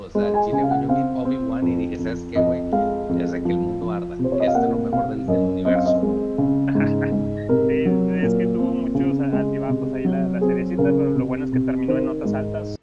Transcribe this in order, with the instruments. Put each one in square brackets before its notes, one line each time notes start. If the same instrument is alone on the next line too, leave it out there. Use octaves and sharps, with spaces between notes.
[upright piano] G#3
G#5
C#3 G#5
F5
F#5
C4 F5
C4
F2
F2
F2 D#5
G#3 F5
F2
F3
F3
C3
C5
C#5
D#5
F5
A#3 F#5
C3 F5
F#2 D#5
C4 D#5
F5
D#5
G#3
C#3
G#2
G#2
C3 A#4
F#3
A#2
C4
C#3
G#3
C3
F#3
C4 G#4
C#3 A#4
C3
C3
D#3 C5
G#2